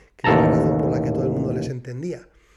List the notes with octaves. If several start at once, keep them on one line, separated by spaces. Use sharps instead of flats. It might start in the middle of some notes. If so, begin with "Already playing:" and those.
A1 D#2 A4 A5 A#5